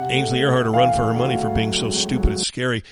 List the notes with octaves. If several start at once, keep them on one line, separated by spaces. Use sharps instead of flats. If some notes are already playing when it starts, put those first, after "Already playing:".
Already playing: C3 F#5
A3
A3
A3
E3 F5
A3
D2
A3
F#3
C#2
C#2
F#3